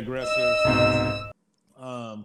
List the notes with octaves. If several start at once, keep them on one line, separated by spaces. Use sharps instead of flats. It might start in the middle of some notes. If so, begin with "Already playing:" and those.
D#5 E6
C2 G#2 B2